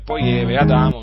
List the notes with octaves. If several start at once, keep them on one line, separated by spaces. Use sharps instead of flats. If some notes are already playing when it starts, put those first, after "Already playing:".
F5
B2 F#3 B3
D#2 D#3 G#3